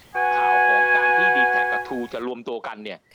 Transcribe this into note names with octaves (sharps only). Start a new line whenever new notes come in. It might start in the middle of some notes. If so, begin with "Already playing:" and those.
F#4 B4 F#5 G#5